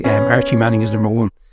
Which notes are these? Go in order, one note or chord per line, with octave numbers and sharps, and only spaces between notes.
B3 C#4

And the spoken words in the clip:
Um, Archie Manning is number one